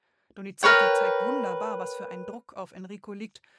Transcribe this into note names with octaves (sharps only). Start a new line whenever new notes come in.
A#4 B4 C#5 G5